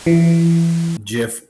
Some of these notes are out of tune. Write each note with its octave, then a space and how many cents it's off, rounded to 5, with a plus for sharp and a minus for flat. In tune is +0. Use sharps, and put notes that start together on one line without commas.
E3 +25